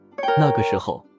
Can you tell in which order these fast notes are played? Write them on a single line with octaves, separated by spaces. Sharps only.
C#5 G5 A#4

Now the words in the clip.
那个时候。